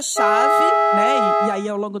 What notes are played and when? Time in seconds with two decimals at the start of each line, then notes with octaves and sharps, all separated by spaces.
0.17 G#4 E5